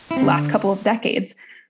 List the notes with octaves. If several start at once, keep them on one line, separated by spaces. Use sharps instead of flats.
E4
C4
D3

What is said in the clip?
last couple of decades,